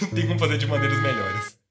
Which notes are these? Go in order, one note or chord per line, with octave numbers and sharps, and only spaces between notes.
A2
G#4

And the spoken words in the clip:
Tem como fazer de maneiras melhores.